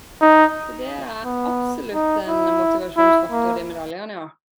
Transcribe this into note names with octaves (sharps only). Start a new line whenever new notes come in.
D#4
B3
D#4
E4
E4
A#3